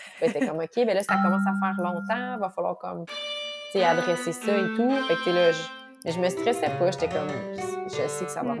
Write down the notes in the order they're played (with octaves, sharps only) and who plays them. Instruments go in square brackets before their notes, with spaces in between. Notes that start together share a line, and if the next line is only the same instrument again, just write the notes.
[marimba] G3 G5 E6 [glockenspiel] F6
[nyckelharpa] D5
B3 B5
A3
C4 G5
[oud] C3
E4
F4
C#3
F2
F#3
G3
F#4
D3